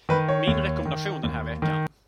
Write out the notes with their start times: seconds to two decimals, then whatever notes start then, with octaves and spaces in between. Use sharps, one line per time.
0.09 D#3 B4
0.29 C#5
0.47 D#2
0.86 D#3
1.23 D#2
1.62 D#3